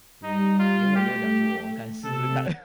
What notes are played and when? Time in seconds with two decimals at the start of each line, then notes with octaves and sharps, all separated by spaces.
0.23 G3 D#4
0.59 F4
0.96 A3 G4
2.03 C3 A4